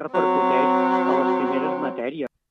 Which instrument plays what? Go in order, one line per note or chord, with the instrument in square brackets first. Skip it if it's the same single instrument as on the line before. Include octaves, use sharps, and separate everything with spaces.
[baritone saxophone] F#3 [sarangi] C4